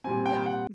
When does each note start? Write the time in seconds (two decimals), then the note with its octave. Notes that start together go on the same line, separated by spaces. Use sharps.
0.04 A#2 G3 C4 G#5
0.26 G5
0.46 F#5